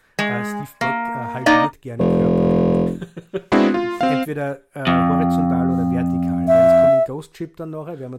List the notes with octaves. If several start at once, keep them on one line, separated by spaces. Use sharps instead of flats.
G#3
A#3
A#3 D#4 D5 D#5
F1
G#3 B3 C4 D4 E4 F#4
F4
C4 F5
F2
E5